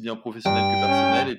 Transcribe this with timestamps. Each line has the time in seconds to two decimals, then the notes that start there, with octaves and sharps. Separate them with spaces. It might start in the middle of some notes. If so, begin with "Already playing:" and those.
0.46 G2 G5
0.89 C#4